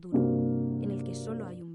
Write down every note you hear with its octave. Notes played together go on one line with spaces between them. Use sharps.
G2 C3 A#3 F#4